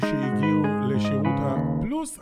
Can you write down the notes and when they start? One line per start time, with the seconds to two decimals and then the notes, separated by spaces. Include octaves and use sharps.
0.03 G#3 D#4
0.23 F#4
0.32 G#2
0.43 B4
0.64 G#3 G#4
0.94 G#2
1.05 D#5
1.25 C#3 B4
1.56 D#2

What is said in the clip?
שהגיעו לשירות הפלוס.